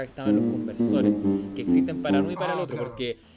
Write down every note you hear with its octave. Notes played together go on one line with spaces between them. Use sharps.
G#2
A#2
A#2
G#2
G2
G#2
G2
F2
G2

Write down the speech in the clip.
que estaban los conversores, que existen para uno y para el ah, otro, porque